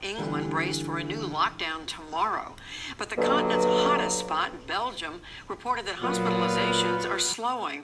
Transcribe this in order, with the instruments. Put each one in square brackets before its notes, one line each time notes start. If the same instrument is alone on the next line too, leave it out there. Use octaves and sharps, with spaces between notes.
[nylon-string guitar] D3 E3 G3 B3
[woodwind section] G2 B2 D3 F#3 A#3
[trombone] A#2 [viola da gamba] F#3 [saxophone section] B3 F4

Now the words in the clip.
England braced for a new lockdown tomorrow. But the continent's hottest spot, Belgium, reported that hospitalizations are slowing